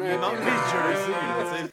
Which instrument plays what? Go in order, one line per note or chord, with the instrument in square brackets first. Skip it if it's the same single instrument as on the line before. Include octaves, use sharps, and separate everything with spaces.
[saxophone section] B2
D3
B2
[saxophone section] C3 [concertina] D#4 B4 D5 F5
[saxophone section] B2
G3
F3
F3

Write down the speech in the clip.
Il manque les- un jersey, là, tu sais.